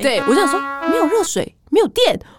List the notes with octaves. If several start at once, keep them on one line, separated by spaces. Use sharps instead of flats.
C#4
E4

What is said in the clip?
对，我就想说。没有热水，没有电。